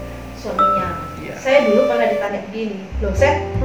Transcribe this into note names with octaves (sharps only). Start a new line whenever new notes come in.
E6
D5